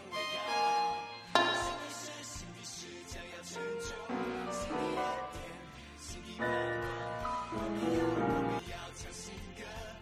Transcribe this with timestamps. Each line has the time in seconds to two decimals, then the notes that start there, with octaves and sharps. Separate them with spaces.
0.12 D#5 C6
0.46 A#3 G#5
1.35 F4
3.56 A#4
4.09 B1 F#3 A#3
4.46 D5
4.70 D#3 A3 F#4 B4
4.97 C5 D5 F#5 B5
6.39 A#2 B4 D#5 F#6 A6 A#6
7.23 B5 D#6
7.52 A2 G#3
7.81 A#2 E3 B3
8.15 A#2 C#3 F3 G3 A#3 D#4